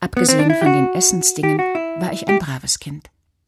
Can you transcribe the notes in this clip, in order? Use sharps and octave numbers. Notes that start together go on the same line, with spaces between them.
B3
C4
D4
E4
G4
F#4
G4
F#4
E4
G4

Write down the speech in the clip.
Abgesehen von den Essensdingen war ich ein braves Kind.